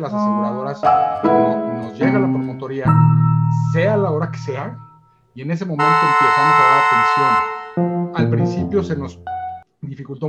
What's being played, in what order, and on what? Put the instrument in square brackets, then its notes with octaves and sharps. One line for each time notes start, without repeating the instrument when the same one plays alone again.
[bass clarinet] G#3
[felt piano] D#5 F5 F#5 G#5 D6 E6
G#3 A3 E4 B4 E5 F#5
C3 C#7
[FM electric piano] A#2 D#3 A#5 E6
[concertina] A4 F#5 A#5 C6 E6
[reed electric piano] F3
A#2
F3
F2
F#5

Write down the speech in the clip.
las aseguradoras no, nos llega a la promotoría, sea la hora que sea, y en ese momento empezamos a dar atención. Al principio se nos dificultó